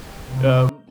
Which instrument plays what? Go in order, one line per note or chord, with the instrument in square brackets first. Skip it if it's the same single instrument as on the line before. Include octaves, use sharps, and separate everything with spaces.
[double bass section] C3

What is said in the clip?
Uh,